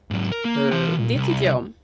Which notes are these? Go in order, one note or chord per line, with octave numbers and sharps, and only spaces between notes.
G#2 F#3
A#4
A#3
E3 C6
A#2
C2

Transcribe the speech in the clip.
Eh, Det tycker jag om.